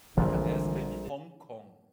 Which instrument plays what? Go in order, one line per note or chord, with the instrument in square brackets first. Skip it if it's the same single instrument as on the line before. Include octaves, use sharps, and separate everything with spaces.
[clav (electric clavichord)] A#1 A#2 [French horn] D3 [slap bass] E3 G#3 C4 [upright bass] G3